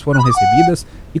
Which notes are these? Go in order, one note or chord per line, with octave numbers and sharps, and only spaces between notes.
F#6
B5
D#6
D6
F#5